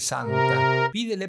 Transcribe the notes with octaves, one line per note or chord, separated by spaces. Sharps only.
C3 A#4